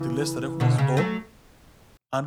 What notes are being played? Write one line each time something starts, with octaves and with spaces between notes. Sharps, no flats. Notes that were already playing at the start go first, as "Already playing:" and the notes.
Already playing: C#3 E3
B2 D3
C#3
F#3 A3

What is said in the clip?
τη Λέστερ έχουν 8, αν